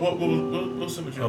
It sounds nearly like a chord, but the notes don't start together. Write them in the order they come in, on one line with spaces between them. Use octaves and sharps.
G4 B3 C#4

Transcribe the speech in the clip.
what what was what, what symmetry?